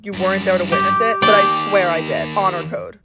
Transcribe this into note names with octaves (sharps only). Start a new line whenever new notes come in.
F#2 G3
G4
D#3 A#3 D5 G5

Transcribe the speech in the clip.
You weren't there to witness it, but I swear I did. Honor code.